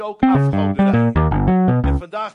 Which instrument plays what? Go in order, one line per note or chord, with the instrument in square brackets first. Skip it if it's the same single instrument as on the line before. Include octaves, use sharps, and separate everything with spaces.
[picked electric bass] C4
C#3
G2
G3
A#2
D#2
G1
F#3
B2
C#2